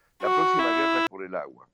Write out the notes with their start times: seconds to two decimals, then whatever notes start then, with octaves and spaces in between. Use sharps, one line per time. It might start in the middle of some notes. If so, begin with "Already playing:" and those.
0.23 F#4
0.59 E4